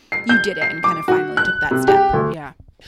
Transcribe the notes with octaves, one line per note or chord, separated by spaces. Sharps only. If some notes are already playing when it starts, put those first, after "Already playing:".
C7
G6
C7
D6
F#4
F#6
C3
G4
D2